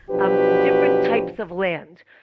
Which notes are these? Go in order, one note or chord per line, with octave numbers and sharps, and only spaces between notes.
B2 F3 F#3 D4 G4 B4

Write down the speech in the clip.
um, different types of land.